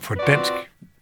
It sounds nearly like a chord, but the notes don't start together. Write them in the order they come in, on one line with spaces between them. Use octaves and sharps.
B4 D5 F#4 F4 C4